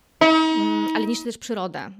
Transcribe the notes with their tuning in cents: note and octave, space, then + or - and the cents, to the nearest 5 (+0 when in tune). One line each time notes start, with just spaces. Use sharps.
D#4 +40